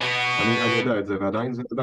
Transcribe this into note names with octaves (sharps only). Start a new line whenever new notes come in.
B2 B3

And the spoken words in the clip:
אני, אני יודע את זה ועדיין זה, אתה יודע.